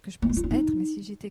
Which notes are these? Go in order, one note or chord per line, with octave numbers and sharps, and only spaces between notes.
A3
G#3
F4
E4
D#4